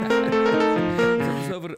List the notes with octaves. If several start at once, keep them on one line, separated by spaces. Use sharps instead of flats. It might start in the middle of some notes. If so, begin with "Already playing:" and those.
Already playing: A3
C4 A#4
A3 A4
A#4
D#4
A4
F3
A#3 A#4
C#3